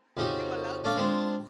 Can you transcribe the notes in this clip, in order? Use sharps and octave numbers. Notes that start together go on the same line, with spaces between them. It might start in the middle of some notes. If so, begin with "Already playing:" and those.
F2 C#3 C#4 D#4 F#4 G4
C#4 D4 A4 D5 F5
G#3 C4 D4 F4